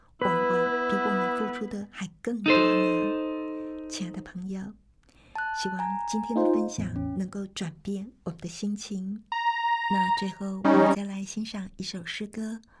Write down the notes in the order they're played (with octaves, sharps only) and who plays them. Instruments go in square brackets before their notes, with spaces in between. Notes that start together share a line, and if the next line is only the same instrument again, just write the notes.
[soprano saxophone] B3 [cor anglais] E4 [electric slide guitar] B4
[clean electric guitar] D#4 A4 C5
[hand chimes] A5 F#6
G#5 A#5
[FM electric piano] D#4 F4 C5
A1 E2
[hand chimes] C#4
[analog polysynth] A#5
G3 C#4 D#4